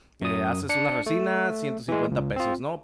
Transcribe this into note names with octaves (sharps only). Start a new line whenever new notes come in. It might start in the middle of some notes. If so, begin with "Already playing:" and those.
F#2 D#6
D4 C#7
A3
E3 G#3
C#2
C4 F4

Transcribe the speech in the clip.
Eh, haces una resina, 150 pesos, ¿no?